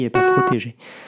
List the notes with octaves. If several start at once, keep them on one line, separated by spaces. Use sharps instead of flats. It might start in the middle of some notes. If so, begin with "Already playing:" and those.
F#4